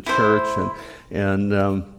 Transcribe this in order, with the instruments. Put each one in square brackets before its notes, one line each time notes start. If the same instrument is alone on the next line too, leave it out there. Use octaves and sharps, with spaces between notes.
[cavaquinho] E4 C5